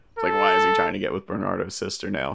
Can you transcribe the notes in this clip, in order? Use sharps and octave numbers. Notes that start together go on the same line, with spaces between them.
A4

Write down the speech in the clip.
It's like why is he trying to get with Bernardo's sister now?